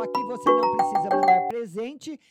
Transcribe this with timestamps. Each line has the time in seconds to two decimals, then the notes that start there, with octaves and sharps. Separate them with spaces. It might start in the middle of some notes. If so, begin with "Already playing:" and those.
Already playing: D4 F#4 B4
0.15 B5
0.46 D4 F#4 B4 C#6
0.63 A#5
0.79 G5
0.95 G5
1.11 D4 G4 C#5 G5
1.23 G5
1.28 F#5